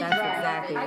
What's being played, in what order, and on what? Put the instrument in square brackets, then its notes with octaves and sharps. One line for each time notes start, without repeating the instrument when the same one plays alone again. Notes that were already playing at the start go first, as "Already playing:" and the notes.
[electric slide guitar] F#5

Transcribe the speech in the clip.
That's should Right. exactly I right.